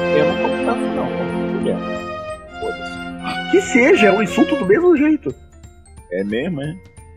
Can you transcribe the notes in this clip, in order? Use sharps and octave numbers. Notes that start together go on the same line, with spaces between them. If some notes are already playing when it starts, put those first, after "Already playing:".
Already playing: F3 A3 C4 C5
A#4
D#5
F3 C4 F5
F#5
F5
C#5